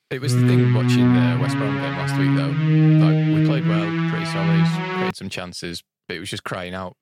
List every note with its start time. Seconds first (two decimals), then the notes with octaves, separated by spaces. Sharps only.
0.21 B2
0.77 B2
1.32 C#3
2.43 D#3
3.56 E3
4.11 E3
4.67 F#3